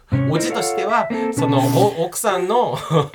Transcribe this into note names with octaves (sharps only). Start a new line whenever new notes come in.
G#2 C3 C#4 C#5
D#4 E4 A#4 C5 D#5
F4 A4 C#5 D#5 F5 F#5
E5
A#3 C4 D4 A4
B2 D3 C#4 B4 A5